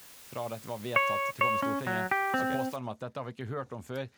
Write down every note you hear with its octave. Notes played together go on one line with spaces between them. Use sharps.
C#5
C#5
C#4
F#3
G4
C4